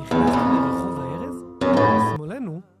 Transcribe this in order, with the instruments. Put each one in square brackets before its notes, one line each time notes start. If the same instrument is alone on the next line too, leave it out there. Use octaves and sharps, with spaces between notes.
[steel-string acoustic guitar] E2
E2
F2
F#2
G#2
A2